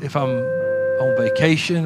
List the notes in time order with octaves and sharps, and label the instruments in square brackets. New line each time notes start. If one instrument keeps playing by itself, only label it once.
[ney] C5